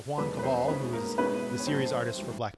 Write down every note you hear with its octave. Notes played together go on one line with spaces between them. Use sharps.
E2 B2 F#3 A3 B3 B4
B4
C4 C5
B2 G#3 B3 C#4 E4 B4
A#3 A#4
B2 G#3 B3 C#4 E4 B4
C#5
A2 F#3 A3 C4 D4 C5
A2 E3 G3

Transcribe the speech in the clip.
Juan Cabal, who is the series artist for Black